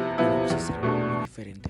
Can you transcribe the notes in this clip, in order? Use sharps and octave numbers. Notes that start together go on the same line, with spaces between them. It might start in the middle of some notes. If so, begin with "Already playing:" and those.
Already playing: C3 F3 B3 E4
F3 B3 E4
E2
B2 A3 D4